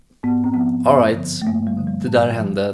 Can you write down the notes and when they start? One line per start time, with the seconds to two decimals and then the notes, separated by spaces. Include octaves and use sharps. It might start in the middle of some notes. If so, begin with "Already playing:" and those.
0.23 G#2 B3
0.44 C4
0.54 F3 B3
0.85 G2
1.16 D3 F3
1.41 A3
1.47 G2 A#3
1.67 G3
1.77 D3 F3
1.87 G3
2.08 G#2
2.38 F3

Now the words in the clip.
Alright, det där hände.